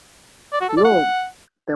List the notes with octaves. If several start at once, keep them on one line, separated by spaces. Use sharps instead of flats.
D5
F#4
A4
D5
F#5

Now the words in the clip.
tío, te